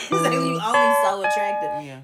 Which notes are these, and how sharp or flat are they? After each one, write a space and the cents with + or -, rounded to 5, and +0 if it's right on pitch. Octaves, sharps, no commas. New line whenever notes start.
E3 +0 D6 +25
C#5 +40 A5 -20 C6 -45
D5 +45 G#5 +30